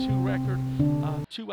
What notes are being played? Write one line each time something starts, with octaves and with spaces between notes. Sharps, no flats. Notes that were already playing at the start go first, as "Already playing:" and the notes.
Already playing: C4
C3
C3
D3 D4